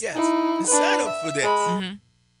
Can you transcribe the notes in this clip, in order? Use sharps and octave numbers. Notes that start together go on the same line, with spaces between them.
D#4 E4
D4 B4
E5
G#3 B5